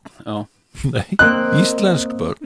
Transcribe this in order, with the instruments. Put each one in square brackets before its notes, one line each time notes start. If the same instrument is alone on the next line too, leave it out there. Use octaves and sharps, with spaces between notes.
[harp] A#3 C4 D#5 [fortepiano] F#6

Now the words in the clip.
já, nei, íslensk börn,